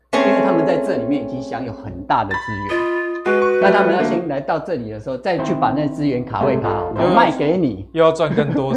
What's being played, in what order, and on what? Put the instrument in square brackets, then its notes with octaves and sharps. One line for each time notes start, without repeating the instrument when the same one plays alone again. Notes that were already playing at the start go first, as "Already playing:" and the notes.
[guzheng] A3 C4 C#4 G#4
[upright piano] B5 A6
[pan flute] F4 [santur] D#5
[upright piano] G#3 [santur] F#4 [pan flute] B4
[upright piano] C#6
G3 A3
D3 A3 A#3
[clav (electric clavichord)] D#3 C4 E4 C5
C3 G#3 A3
F4 A4 C#5 D#5 F5 F#5
C4 D#4 E4 C5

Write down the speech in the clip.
因为他们在这里面已经享有很大的资源。那他们要先来到这里的时候，再去把那资源卡位卡好，然后卖给你，又要赚更多。